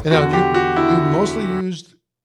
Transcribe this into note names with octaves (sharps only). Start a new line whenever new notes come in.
E2 D3 F#4
G4
F#4
D3 E4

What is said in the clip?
And now you you mostly used